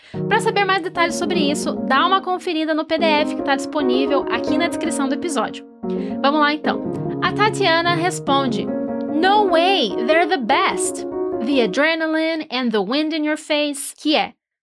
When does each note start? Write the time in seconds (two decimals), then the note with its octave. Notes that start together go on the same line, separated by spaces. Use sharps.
0.14 D#3 F#3
0.95 C#4 F4
1.08 A#3 C#4
1.22 G#3 C4
1.31 F#3
1.36 F3 G#3
1.49 F#3 A#3
1.63 G#3 C4
1.76 A#3 C#4
1.97 C4 D#4
2.98 G#3 C4
3.18 C4 D#4
3.39 C#4 F4
3.80 D#4 F#4
3.93 F4 G#4
4.07 D#4 F#4
4.20 D#4 F#4
4.34 C#4 F4
4.47 C4 D#4
4.61 C#4
4.73 D#4
4.84 A#3 C#4
5.83 F#3 A#3
5.96 G#3 C4
6.10 A#3 C#4
6.64 G#3 C4
6.74 C4 D#4
6.84 C#3 F3
6.95 D#3
7.05 C#3 F3
7.25 C#3 F3
7.45 C#3 F3
7.66 C#3
7.78 C#3
7.87 D#3
8.27 C#3 F3
8.47 G#3 C4
8.59 C4
8.67 A#3 C#4
8.88 A#3 C#4
9.08 A#3 C#4
9.22 C4 D#4
9.35 C4 D#4
9.49 C#4 F4
9.90 D#4 F#4
10.10 F4 G#4
10.50 F4 G#4
10.71 D#4 F#4
10.84 C#4 F4
10.98 C#4 F4
11.12 D#4 F#4
11.32 C#4 F4
11.52 D#4 F#4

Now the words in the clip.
Para saber mais detalhes sobre isso, dá uma conferida no PDF que está disponível aqui na descrição do episódio. Vamos lá então. A Tatiana responde: No way, they're the best. The adrenaline and the wind in your face, que é: